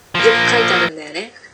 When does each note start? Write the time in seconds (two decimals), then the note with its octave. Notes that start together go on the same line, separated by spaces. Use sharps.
0.15 F3 A#3